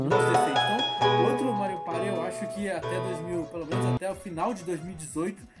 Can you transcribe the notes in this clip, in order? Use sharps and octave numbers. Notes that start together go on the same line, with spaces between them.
B2 G#3 B3 A4
F#5
G#5
G#5
B2 G#3 B3 G#5
B2 A3
B2 A3
B2 A3